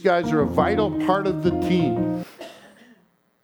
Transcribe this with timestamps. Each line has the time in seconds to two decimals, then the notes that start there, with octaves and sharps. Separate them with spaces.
0.23 D#3 A#3
0.41 F2
0.57 F2 F4
0.75 D#3
0.93 D#3 D#4
1.10 D#3
1.27 D#3 D#4
1.45 F2
1.51 F4
1.62 F3 D#4
1.79 A#2 F4
1.96 F3 D#4